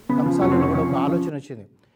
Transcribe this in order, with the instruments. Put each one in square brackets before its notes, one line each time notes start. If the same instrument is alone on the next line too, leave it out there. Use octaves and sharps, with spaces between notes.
[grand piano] C#3 [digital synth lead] B3
[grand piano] F3
[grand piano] F1 [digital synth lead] C#4
[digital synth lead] C4
[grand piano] C#3 [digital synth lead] C#4
[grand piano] F3 [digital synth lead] C#4
[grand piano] F3
F3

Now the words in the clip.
కంసాలలో కూడా ఒక ఆలోచన వచ్చింది.